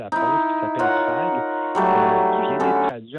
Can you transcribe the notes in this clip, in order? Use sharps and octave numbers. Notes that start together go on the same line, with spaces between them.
D#4 E4
F4 A#4 C#5 F#5
F#3 G3 A3
D3 C#4 A4